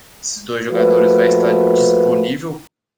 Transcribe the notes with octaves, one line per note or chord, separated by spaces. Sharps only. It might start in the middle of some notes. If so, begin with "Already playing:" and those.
F3 A3 A#3 F#4 B4